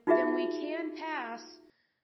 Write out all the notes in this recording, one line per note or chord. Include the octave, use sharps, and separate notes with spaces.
D#4 F4 F#4 G#4 E5